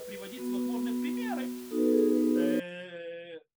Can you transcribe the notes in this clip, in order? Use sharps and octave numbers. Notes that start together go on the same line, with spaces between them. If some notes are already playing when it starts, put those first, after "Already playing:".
Already playing: B4
B3 F#4
B3 D#4 F#4 A4
B4
A4
G#4
B4
C#5